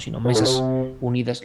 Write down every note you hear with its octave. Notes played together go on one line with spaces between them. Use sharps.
B2
A2
C3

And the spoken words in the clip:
sino mesas unidas.